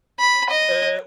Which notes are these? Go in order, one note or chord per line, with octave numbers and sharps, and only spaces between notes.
B5
D#5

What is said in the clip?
é,